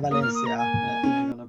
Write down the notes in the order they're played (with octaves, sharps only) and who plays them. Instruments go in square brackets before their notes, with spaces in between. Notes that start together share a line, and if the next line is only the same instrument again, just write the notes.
[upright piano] A#3 [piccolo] D#6
[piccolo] F6
D#6
A#5
G#5
[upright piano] C#4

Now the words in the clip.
Valencia ögonen